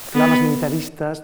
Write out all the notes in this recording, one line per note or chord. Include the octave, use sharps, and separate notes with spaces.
B3